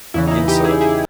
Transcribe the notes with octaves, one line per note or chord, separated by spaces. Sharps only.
E2 C#3 E3 E4
D#4
E4
D#4 G4
E4 G#4
E4 G#4